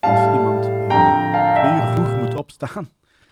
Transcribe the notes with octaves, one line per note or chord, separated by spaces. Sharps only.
A2 G3 F5 A5
F2 D3 F3 G5 A#5
F5 A5
F5
E5 G5
A#2 G3